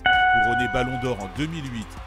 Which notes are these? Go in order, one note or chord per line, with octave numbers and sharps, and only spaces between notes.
F#5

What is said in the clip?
Couronné Ballon d'Or en 2008,